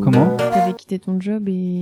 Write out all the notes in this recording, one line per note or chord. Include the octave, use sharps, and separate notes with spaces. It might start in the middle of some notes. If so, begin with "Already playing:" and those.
B2 A#4
B4
A#3 D5
F5